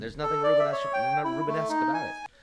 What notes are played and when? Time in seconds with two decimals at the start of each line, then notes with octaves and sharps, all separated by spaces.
0.23 A4
0.43 D5
0.60 E5
0.72 C#5
0.93 G5
1.24 E4
1.48 A3
1.69 D#4
1.94 G#5